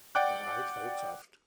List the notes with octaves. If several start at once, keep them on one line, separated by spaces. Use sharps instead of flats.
D5 F#5 G5 D6 F#6